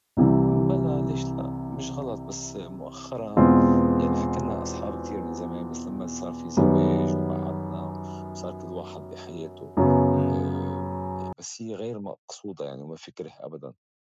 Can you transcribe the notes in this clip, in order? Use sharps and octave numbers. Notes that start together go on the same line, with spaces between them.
C2 C3 E3 G3
E2 B2 G#3 C4 F4
F#2 D#3 G3 B3
F#2 C#3 F#3 B3